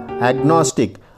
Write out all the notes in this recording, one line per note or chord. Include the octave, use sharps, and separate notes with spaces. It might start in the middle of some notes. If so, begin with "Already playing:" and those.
Already playing: A#3 F#4
G4
C3 G4